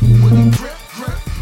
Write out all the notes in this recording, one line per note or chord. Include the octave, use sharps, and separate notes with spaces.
A#2 G#3
A#3